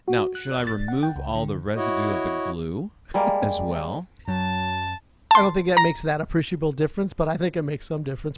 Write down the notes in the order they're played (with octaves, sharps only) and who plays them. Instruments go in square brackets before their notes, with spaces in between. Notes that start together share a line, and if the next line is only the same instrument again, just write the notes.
[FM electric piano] F#4
F#6
D5
A6
F#5
G5
C#2
D3
[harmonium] E4 F#4 C#5 D#5
[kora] G3 G#3 A#3
[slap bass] F#2 [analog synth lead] F#3 [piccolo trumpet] A5
[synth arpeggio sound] A5 C6
A#5 A#6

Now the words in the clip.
Now, should I remove all the residue of the glue as well? I don't think that makes that appreciable difference, but I think it makes some difference.